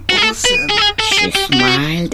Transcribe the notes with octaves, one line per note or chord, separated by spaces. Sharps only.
F#4
G#4
A4
B4
G#4
A4
G#4
A4
G4
G#4
G4
F#4
G4
F#4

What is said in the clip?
Awesome. She smiled